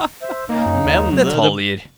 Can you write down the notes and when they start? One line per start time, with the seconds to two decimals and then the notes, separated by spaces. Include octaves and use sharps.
0.22 C5 E5
0.49 C#3 A#3 D#4
0.66 F#2
0.85 D#2
1.12 F#3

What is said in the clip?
Men det, det, Detaljer.